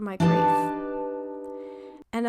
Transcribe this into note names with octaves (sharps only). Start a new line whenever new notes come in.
D4 D#4 G4 B4 G5 A5